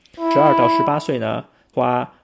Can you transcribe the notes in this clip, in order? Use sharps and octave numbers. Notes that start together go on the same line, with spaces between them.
E4